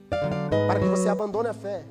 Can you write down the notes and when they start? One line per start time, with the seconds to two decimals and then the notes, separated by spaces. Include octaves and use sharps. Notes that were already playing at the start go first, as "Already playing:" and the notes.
0.12 D5 F5
0.22 D3 F#3
0.32 D5 F5
0.52 G#2 B4 D#5
0.82 F#3